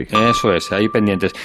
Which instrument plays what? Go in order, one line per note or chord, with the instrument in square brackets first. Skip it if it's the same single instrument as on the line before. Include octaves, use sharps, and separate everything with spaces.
[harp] D6